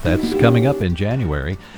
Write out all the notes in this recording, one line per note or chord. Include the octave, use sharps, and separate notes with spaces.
D#4
F#4
A#3
G4
C#4